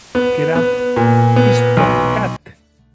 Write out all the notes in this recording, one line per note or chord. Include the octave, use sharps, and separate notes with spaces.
B3
B3
A#2
B3
B1